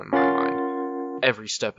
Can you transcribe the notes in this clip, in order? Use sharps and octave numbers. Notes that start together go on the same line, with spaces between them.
C#4 F4 A#4 F#5 C6 A6